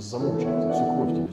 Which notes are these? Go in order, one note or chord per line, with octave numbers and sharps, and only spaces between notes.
E3 A4 C#5
B3
C#5 E5
B3
B3 D5 F#5
B3
E3